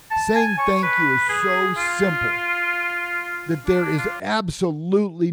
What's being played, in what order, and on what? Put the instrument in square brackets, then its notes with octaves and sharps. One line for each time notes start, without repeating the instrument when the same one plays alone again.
[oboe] A5
G#5
C#5
B4
G#4
F4
D4
F4